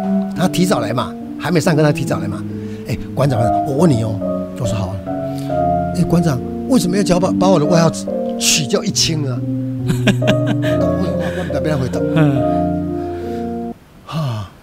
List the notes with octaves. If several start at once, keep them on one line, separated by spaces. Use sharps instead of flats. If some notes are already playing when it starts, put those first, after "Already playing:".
Already playing: G3 E5 F#5
D3
A#3
D4
E3
G#2
A3
G#2
F#5
D#3 D#5 F5
F#2 D5 E5
F#3 C#5 D#5
F#2 D5 E5
C#3 E5 F#5
F2 D#5 F5
F3
A#3
D3
G2
G3 C#5 D#5
A#3 C5 D5
G#3
B2
C4
B2
D3 C#5 D#5
F2 D#5
E5
C#5 D#5
F#3 C5 D5
F2 C5 D5
D3 A#4 C5
F2 D#5 F5
F3
A#3